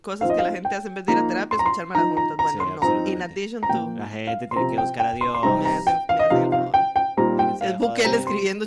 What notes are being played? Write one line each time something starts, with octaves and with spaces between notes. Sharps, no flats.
F3 C4 D#4 F5
D#5
F5
G5
F3 A#3 D#4 A#5
C6
A#5
C6
F3 D#4 A#5
A#5
A#5
C6
F3 C4 D#4 A#5
A#5
A#2 F3 A#3 G5
F5
C6
C3 F3 C4 A#5
G5
G5
C6
C6
C3 G3 C4 D#4 A#5
A#5
G5
F5
D#5
C3 F3 D#4 F5
F5
G5
G5
A#2 G3 C4 D#4 A#5
G5
F5
F5
C3 G3 C4 A#5
C6